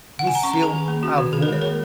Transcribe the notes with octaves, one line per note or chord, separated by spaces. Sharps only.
F#5
G#5
A#5
C#4 C#6
A#5
D#3 G#4
D#3
A#3
C#4 F#4
D#3 F#4
D#3 G#4
A#4
G#3 C#5
A#3 A#4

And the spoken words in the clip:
do seu avô